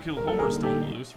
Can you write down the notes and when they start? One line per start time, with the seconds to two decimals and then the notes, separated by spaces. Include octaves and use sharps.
0.16 D3 G3 A#3 D#4 A#4
0.27 A4
0.39 G#4 A#4
0.63 G4 A4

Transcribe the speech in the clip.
killed Homer is still on the loose,